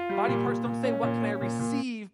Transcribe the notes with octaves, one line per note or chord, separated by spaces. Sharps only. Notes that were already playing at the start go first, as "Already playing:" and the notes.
Already playing: F4
G3
A#2
A#2
A#2
C#4
A#2
C#4
A#2
A#2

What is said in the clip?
Body parts don't say, What can I receive?